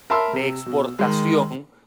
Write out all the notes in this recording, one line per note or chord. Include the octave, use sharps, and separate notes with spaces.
A#4 E5 A5 B5 C6 E6
C3
B2
D#3 G#3